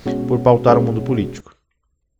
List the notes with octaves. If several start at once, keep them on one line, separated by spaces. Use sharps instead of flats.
B2 G#3 C#4 F#4
B2 G#3 C#4 F#4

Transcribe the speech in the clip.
por pautar o mundo político.